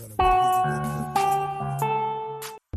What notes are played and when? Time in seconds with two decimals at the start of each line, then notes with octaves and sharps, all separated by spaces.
0.19 F#4
0.64 D2
1.16 G4
1.60 C#2
1.82 A4